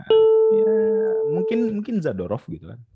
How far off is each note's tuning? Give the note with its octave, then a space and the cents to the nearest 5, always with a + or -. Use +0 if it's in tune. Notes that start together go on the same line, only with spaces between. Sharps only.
A4 +5